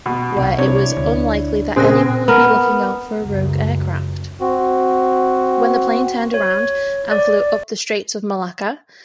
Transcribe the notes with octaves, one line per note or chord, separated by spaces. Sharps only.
B2
C2 D#4
C3 D4 E4 C#5 D5
D2
A#2 C#3 C4 C#4 G#4 F#6 A#6
B3 A#4
C#2 F#2
C4 F#4
C#5
D5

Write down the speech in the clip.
where it was unlikely that anyone would be looking out for a rogue aircraft. When the plane turned around and flew up the Straits of Malacca